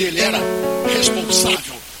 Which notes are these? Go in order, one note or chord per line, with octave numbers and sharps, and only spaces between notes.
A3
F#3
A3
C#4
B3
A3
F#3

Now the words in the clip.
ele era responsável,